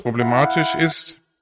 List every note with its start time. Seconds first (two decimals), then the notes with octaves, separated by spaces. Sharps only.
0.20 E4 F5 F#5